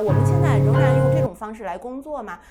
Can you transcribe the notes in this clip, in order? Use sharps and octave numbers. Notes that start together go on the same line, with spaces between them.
A#1 G#2 C#3 C#4
A#4 C5 F5 G#5 C6 F#6